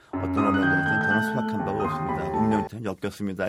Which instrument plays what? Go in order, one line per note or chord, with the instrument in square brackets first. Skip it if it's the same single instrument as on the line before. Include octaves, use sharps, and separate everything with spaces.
[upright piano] F#2
F#2 D#6
F#6
D#3 G6
A3 G6
G6
A3 F#6
A3
D#2
D#6
D#2 C6
D#2 B5
A3 A5
A5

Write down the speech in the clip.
어떤 언론자에서는 저는 수락한 바가 없습니다. 운명처럼 엮였습니다.